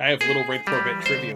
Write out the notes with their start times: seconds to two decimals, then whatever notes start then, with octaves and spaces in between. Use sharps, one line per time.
0.21 G#4
0.67 G3
1.06 C5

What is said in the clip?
I have little red Corvette trivia,